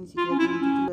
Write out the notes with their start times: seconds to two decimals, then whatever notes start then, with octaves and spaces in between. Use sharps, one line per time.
0.17 F4
0.31 C#4
0.39 E4
0.61 C#4